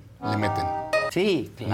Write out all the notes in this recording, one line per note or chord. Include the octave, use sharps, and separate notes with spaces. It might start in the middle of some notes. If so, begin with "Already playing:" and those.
E3 B3 C#4
D#4 G4
C#3 D#5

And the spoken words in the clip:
le meten. Sí, claro.